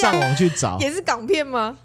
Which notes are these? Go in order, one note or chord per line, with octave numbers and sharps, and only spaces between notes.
F#5
F4
G5